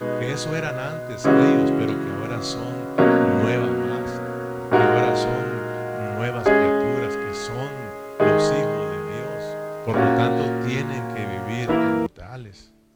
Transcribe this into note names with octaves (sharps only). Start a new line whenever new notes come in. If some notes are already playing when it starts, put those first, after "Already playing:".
Already playing: B2 G#3 B3 D#4
C#3 E3 G#3 C#4 F#4
B2 F#3 A#3 C#4
A#2 G#3 D#4 F#4 A#4
G#3 C#4 G#4
D#3 G#3 D#4 G#4
A#2 A#3 C#4 F#4
E3 A#3 E4 A#4